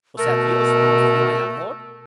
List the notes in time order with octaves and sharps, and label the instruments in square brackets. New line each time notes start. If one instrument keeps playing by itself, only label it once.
[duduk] B2 [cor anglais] A3 [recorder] A#4